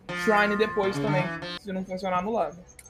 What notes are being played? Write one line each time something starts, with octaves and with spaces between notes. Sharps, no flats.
F3
A#2
C#3
D3
E3
F3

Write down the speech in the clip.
Shrine depois também, se não funcionar no lago.